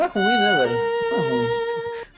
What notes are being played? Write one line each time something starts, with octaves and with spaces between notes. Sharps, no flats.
F#5
A#4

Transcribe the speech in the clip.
é ruim, né, velho? Não é ruim.